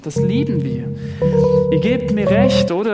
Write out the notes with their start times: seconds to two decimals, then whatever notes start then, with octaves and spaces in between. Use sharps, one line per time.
0.16 F#2 C#3 F3 G#3 A#4
1.21 D#2 D3 F#3 B4
1.33 A#4
1.44 B4
2.27 E2 B2 G3 C#5
2.44 C5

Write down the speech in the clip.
Das lieben wir. Ihr gebt mir recht, oder?